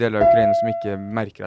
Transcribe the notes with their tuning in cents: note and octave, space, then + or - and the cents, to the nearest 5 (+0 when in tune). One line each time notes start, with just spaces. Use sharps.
E5 +40